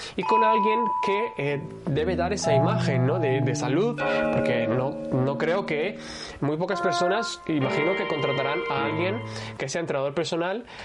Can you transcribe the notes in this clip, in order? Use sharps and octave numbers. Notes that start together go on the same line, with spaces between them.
A5 B5
A1
E2
B2 F3 E5 G#5
D3
D#3 A#3 D#4 C5 C#5
F4
G3 A3 E4 A#4 A#5 C6
A2 E4 E5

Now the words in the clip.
y con alguien que eh, debe dar esa imagen ¿no? de, de, salud, porque no, no creo que muy pocas personas, imagino que contratarán a alguien que sea entrenador personal